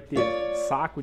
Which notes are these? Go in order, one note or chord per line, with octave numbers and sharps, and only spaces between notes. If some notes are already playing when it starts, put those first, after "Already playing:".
F4 C#5 D5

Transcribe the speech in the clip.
ter saco